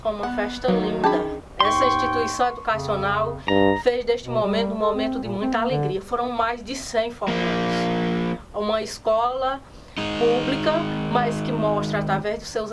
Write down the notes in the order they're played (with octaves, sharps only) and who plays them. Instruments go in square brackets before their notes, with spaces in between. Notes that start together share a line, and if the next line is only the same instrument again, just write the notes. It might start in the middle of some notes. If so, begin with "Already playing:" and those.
[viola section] B3 [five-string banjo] F#5
[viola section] D#3 D#4 [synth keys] F#3 [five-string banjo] A#3
[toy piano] C#4 D4 G#4 [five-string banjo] A5 B5
[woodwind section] D#2 G#2 G5 [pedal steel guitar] C6 C#6
[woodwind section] F2 C#3
[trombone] G2 [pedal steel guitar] A#5
[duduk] B2
G3
A4
C4
A#2
C4
A#3
D3
[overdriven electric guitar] F3 A#3
[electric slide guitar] D#3 G#3 D#4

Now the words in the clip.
com uma festa linda, essa instituição educacional fez deste momento um momento de muita alegria. Foram mais de 100 formandos. Uma escola pública, mas que mostra através dos seus